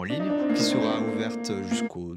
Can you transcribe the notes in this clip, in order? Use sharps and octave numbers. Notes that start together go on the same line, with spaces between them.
D4
D#4
D4
C4
A#3
A#3
C4
A3
A#3
A#3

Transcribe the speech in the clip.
en ligne qui sera ouverte jusqu'au